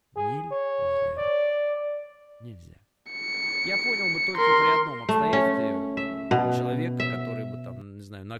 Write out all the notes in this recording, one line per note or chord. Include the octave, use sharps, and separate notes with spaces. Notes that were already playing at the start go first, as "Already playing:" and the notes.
G#4
C#5
D5
C#7
A#4 C6
A3
C#4
E5
B2
E5